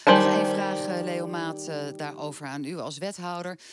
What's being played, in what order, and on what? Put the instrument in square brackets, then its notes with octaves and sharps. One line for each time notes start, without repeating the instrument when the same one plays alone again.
[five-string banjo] D#3 G3 C5 G#5 A5